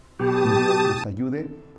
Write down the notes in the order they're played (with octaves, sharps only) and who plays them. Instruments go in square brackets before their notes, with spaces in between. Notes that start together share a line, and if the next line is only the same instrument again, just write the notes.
[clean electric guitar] B1 B2 [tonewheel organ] G4 [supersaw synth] A5 D#6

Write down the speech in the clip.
Dios nos ayude